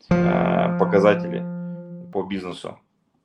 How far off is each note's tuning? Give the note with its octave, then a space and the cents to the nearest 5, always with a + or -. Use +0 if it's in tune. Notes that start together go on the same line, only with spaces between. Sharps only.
F3 +5